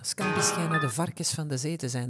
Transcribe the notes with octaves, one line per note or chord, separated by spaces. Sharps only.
D#3 F3 G#3 D#5
A2 G3
D#6 A6